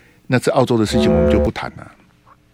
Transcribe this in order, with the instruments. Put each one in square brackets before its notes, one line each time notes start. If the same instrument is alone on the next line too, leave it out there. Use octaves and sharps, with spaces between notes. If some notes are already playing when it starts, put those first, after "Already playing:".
[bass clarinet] D2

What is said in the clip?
那是澳洲的事情，我们就不谈了。